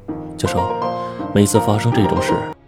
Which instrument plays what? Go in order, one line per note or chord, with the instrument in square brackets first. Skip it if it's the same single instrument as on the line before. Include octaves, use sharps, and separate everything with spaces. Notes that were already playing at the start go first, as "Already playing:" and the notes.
[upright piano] F2 D#3
A#2 F3 C5 C6
A#4 A#5
A#4 A#5
A#2 F3 C5 C6
G2 D#3
A#2 F3 A#4 A#5
F2 C3 D#3 G4 G5
A#4 A#5
C5 C6
D#3 A#4 A#5